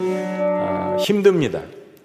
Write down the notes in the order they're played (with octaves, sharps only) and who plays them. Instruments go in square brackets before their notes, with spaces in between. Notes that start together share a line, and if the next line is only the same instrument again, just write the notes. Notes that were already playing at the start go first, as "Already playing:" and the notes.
Already playing: [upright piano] F#3
[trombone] D4
D4